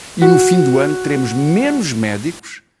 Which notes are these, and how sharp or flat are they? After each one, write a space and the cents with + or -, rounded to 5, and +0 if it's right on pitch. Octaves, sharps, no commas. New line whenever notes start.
F#4 -5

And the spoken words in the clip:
e no fim do ano teremos menos médicos